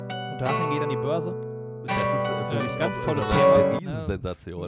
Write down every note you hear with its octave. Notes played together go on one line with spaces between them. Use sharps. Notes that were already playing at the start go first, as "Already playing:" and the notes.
Already playing: B2 G3
F#5
B2 A3
B2 G3 G5
F#5
D5
B4
A4
F#4
F#2 C#3 G3 E4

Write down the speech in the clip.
Und Daching geht an die Börse. Das ist äh, für Äh, mich ganz auch tolles eine, Thema. eine Riesensensation.